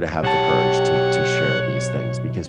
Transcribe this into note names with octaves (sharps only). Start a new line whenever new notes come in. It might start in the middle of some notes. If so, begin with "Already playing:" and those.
B1 G4 C#5 F#5 A5